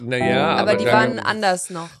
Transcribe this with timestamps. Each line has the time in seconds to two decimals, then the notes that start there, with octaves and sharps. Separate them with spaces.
0.21 G2 E3 G3 B3 E5 G5
0.71 B4 D5
0.89 B2 B3 D5 F5
0.98 C5 E5